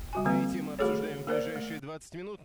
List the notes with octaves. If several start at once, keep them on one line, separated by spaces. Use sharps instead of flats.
G3 F#4 G#5
D3 G3 A#3 C4 B4
D#3 A3 F#4 G#4 A4 C#5
A#3 A#4 C5 D5
A3